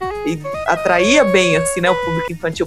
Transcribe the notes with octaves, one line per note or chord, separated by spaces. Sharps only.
F#4
G#4
C#5
D#5
E5
D#5
C#5
B4